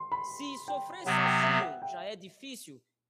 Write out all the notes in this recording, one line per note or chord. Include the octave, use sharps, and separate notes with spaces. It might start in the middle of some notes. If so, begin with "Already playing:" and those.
Already playing: C6
B5
G5
C3 F#3 B3 F#5
G5
E5
F#5
G5